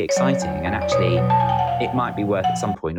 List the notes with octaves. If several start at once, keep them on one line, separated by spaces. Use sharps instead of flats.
C#5
F#3 D5
E2
E2
D5
B2 C#5
F#3
A5
E2 G#5
G5
F#5
A#2 F5
F3
A#2
F3 F#5